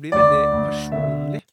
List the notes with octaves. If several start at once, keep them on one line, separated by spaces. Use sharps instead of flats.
D2 D5
D2
D3 E5